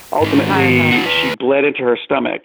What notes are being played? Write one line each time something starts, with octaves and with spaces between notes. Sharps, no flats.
G#2 D#3
E3 F#4
G#4 B4